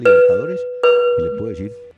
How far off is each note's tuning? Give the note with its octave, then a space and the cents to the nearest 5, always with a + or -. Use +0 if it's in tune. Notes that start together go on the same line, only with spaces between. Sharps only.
B4 +5
B4 -30